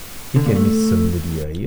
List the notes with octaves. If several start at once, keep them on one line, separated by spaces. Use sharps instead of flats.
D3
A#2
A3